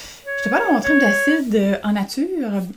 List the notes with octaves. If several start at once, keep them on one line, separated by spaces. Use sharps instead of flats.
C#5
C#5